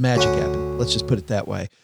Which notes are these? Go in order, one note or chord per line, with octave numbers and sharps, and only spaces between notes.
D2 C#4 F#5